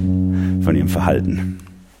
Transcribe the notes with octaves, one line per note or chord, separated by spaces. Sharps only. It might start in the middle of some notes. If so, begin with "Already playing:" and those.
Already playing: F#2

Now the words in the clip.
von ihrem Verhalten.